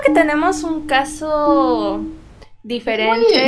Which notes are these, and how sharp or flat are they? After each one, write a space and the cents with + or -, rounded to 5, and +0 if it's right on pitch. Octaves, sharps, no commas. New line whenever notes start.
D#4 -40
D#4 +40